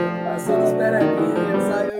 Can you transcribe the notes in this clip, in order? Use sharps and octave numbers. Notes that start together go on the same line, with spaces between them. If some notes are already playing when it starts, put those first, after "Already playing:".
Already playing: F3 A3 D4 G4
F#3 A3 D4 F#4
D#3
E3
F3
G3 G#3 B3 D4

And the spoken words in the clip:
Eu sou dos perebinhos, eu eu,